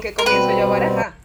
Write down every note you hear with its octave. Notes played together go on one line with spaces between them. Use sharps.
A#4
B2 G3 C4 B4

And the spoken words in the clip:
que comienzo yo a barajar.